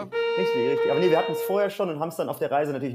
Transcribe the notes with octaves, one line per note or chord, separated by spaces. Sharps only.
A#4
A#4